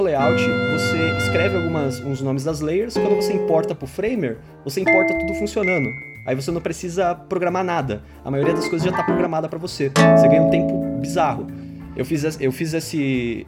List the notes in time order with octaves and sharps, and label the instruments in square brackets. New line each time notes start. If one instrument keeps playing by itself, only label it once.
[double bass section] G2 A#2 G3 [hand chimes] B3 B4 [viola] F5
[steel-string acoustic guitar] F#3 G#4 C5
[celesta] E4 E5 C7
C7 C#7
[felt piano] A3 D4 D#4 F4 G#4
C7
E2 E3 F#3
A5 A#5 D6 G6 B6
F3 G3 B3 D4 E4 F4
[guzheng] E2 A3 C#4 A5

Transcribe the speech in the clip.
layout, você escreve algumas uns nomes das layers, quando você importa para o Framer, você importa tudo funcionando. Aí você não precisa programar nada. A maioria das coisas já está programada para você. Você ganha um tempo bizarro. Eu fiz, eu fiz esse,